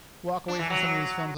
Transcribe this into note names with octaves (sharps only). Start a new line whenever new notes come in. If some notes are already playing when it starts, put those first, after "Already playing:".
D4
E3
F#3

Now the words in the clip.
walk away from some of these films.